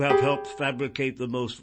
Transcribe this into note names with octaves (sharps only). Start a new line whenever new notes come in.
G4 G#4 B5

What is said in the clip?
have helped fabricate the most